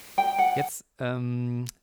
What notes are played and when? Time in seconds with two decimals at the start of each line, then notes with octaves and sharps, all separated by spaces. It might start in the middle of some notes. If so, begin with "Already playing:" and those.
0.18 G5
0.38 F#5